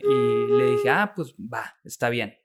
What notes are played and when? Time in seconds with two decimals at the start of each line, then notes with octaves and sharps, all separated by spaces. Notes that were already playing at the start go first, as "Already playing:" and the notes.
0.03 G#4
0.49 G#4